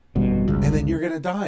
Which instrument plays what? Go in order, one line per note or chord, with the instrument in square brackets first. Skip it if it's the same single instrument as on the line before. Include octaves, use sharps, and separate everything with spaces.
[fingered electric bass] G#1 F#2 G3 [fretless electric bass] B2
[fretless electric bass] C#2